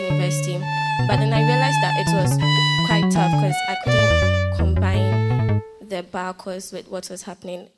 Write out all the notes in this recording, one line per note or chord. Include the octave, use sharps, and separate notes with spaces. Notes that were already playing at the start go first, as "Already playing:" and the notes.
Already playing: C#5
D3
A5
B2
B2
C#3
D3 A5
E3
D3
B2
C#3
D3 B5
E3
E3
F#3
E3 G#5
D3
F#5
B2 D5
A2
E2
F#2
E2
F#2
G#2 A4
A2
B2
A2
G#2